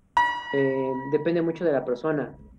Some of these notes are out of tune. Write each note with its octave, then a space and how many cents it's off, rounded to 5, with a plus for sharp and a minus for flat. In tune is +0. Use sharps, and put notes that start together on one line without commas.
B5 -40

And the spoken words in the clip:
Eh, depende mucho de la persona